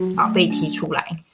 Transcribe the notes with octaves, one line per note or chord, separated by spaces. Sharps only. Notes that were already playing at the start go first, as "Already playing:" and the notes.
Already playing: F#3 F#4
A3
D4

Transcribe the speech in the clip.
啊被提出来。